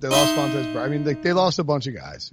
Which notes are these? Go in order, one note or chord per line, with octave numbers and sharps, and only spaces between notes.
D#4 E5 C6